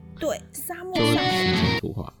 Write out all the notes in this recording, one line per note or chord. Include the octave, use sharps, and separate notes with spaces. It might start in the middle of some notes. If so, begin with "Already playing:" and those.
D4
F#4
F#3
F2 A2
A#4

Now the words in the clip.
对，沙漠就会形成图画。